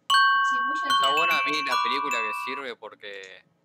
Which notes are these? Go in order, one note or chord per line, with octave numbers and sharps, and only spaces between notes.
C#6 G6 F#7
C#6 F#6 G7
F#7
E7
D7
B5 D6 F#6
E7